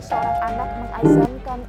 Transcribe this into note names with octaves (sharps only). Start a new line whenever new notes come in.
F5 G#5
D#3 E3 G3 D4 F4